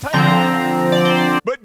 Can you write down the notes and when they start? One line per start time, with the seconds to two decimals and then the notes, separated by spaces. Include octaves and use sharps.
0.13 D3 F3 C4 A#5
0.92 D5
1.05 C5
1.18 D5